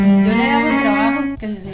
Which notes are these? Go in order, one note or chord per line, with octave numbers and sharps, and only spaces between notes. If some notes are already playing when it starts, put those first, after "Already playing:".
Already playing: G3
A#3
C#4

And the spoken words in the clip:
yo le hago trabajo que